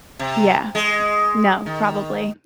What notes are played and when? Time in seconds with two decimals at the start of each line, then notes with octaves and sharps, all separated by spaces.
0.19 C3
0.75 G#3
1.66 D#3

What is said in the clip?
Yeah. No, probably.